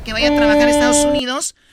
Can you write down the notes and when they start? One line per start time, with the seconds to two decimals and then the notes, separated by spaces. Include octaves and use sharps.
0.20 D4